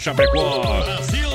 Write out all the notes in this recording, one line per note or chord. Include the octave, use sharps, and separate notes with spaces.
C#5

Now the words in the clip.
Chapecó. Brasil!